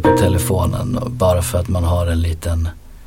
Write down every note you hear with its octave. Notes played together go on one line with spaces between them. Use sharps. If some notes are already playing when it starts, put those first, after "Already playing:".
B2 D#4 E4 A#4 C5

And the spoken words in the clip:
på telefonen bara för att man har en liten